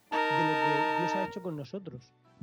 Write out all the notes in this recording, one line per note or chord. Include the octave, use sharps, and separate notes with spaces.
D#4 A#4 A5